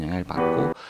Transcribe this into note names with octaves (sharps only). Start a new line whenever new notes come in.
E2 E3 B3 G4 B4